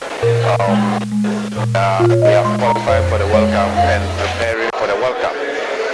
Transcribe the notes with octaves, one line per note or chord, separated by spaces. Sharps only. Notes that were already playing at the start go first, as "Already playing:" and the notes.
A#2 A#4
G#3
G#3
A#2
A#2 F4
C#5
D#5
G#3 C6
A#5
F2 C5
G#3 C#5
F2 F5